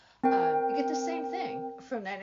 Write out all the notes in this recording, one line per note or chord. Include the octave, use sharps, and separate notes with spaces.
C4 A#4 G5